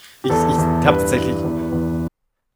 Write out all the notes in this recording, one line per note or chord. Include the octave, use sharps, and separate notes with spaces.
G4
E2 A4
E2
G2 B4
E3
E2
E2